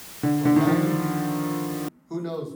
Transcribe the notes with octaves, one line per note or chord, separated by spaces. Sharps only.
D3
D3
D#3
F3